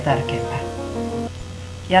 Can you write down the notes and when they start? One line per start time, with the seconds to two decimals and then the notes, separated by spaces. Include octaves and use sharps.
0.10 A#2 A#4
0.27 F4
0.35 G#3
0.44 D#4
0.61 A#2 C#4
0.78 C#4
0.86 G#3
0.95 A#3
1.11 C#3 A#3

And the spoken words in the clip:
tärkeämpää. Ja